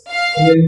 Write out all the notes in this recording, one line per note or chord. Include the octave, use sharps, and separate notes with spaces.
F5